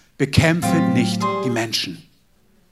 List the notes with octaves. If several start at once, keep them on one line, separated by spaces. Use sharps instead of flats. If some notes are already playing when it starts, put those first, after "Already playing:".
A2 F#3 C4 F4 G4
G3 G#4 C5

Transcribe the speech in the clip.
bekämpfe nicht die Menschen.